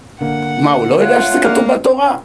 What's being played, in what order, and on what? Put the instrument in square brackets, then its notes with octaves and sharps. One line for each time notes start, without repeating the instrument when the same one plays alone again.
[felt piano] D3 A#3 [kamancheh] F#5
[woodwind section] A3 C#5 F#5 [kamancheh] F4
[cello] A#3 [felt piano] D5 F6